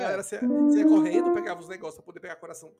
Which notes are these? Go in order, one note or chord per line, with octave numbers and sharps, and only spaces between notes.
B3
D4
D#4
F4